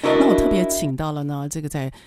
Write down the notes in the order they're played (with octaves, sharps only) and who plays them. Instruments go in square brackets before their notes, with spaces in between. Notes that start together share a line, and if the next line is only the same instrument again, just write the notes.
[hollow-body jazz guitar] D4 E4 F#4 A#4 D#5